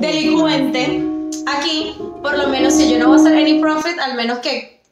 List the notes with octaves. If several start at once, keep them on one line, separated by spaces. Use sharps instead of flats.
D#4 F#4
D#4 F#4
G#4
F4 G#4
F#4
F4 G#4
D#4 F#4
D#4 F#4
D#4 F#4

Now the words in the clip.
delincuente. Aquí, por lo menos, si yo no voy a hacer any profit, al menos que